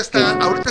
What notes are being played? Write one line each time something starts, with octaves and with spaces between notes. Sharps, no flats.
E1 D2 D3 G#3 C#4 F#4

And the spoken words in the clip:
está, ahorita